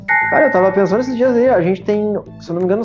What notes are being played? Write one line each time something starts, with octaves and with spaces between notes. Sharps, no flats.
G#5 A5 F#6 A#6 C7 C#7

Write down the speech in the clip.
Cara, eu tava pensando esses dias aí, a gente tem, se eu não me engano,